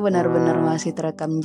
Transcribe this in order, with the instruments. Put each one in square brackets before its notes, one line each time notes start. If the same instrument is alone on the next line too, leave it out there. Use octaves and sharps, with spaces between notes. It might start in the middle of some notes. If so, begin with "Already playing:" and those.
[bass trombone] B2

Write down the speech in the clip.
benar-benar masih terekam